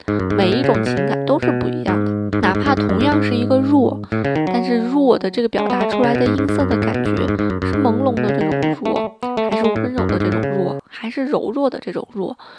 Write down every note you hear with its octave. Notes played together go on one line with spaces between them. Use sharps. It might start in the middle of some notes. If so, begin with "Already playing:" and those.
G#2
F#2
G#2
A2
B2
C#3
A2
B2
C#3
B2
G#2
G#2
G#2
G#2
G#2
G#2
F#2
G#2
G#2
A2
C#3
D#3
F#3
G#3
B3
A3
G#3
C#3
B2
G#2
G#2
G#2
F#2
G#2
A2
B2
G#2
F#2
G#2
G#2
F#2
F#2
G#2
B2
C#3
D#3
C#3
D#3
A3
A3
B3
A3
A3
G#3
A2
F#2
G#2
G#2
A2
C#3